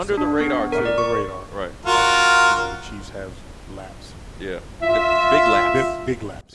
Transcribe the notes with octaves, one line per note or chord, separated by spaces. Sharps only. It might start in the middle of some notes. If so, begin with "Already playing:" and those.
D4
B3
A#4
D5
C#6
F4 F#4 A#4
F4 E5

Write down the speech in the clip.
Under the on- radar, too. Under the radar. Right. Um, you know, the Chiefs have laps, yeah. You The know, big laps. big, big laps.